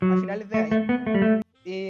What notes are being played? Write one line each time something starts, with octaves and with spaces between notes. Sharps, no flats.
F#3
A3
A3
B3
A3
G3
A3